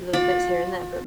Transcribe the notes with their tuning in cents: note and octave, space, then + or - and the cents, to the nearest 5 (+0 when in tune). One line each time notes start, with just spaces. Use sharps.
F4 +40 D5 +0